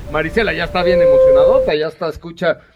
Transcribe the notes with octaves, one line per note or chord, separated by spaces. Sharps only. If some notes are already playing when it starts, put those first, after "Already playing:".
D5
C5